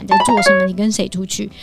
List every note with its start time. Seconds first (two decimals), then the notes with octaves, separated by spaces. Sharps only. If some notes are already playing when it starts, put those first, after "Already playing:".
0.11 A5
0.20 B5
0.29 A#5
0.37 F5
0.46 C#5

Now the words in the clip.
你在做什么？你跟谁出去？